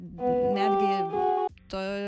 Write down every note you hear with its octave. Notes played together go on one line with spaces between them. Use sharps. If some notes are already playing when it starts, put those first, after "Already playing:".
B3
G4
F#4 G#4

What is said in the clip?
netgi to